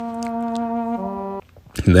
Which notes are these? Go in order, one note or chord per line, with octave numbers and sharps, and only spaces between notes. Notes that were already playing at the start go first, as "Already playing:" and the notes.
Already playing: A#3
G3